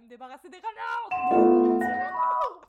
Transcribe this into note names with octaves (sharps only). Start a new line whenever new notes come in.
F#5 C6 E7
A3 B3 F4
F#5 A#6
B5 C#6